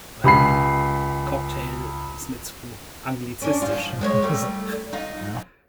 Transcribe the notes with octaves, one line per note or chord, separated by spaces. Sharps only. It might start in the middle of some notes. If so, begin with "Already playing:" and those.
C#2 G4 B5 C7
C#4 D4
F3 F4
G#3 C5 C#5
G3 A3
D#4 F4